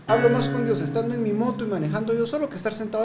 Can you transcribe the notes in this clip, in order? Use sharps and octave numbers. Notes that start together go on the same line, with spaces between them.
C#3 F#5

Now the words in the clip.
Hablo más con Dios estando en mi moto y manejando yo solo que estar sentado